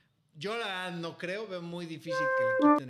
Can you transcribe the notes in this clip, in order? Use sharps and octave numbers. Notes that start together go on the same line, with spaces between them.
C5
D4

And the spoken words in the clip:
Yo la no creo, veo muy difícil que le quiten